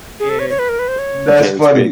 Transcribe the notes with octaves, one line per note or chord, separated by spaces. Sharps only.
G#4
A4
C#5
C#5
B4
A#4
B4
C5
C#5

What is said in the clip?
Yeah. That's funny.